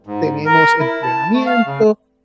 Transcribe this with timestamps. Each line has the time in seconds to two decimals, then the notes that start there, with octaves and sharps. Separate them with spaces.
0.07 G#2
0.45 A#4
0.79 E4
1.03 A5
1.34 A3
1.46 F5
1.66 C#3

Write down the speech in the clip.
tenemos entrenamiento,